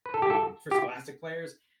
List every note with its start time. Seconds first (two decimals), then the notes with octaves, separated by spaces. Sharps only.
0.06 B4
0.14 A4
0.22 G4
0.30 A4
0.71 G4